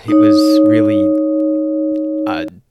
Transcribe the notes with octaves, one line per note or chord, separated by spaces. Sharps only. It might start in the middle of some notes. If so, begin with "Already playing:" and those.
D#4 C#5